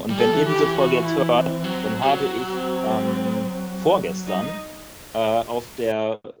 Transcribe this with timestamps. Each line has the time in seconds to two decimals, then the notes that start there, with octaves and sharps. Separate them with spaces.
0.10 G3
0.18 A4
0.32 E3
0.47 G4
0.55 E3
0.77 F#4
1.06 E4
1.35 C4
1.64 F#3
2.02 G3
2.08 F#3
2.51 C4
4.27 D#4